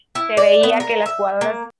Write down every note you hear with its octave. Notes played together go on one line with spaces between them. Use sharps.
E4
D5
B3
A#4
E5
A#3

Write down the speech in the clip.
se veía que las jugadoras